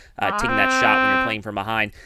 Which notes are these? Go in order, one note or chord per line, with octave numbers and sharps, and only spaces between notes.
G3
G#3
A#3
C4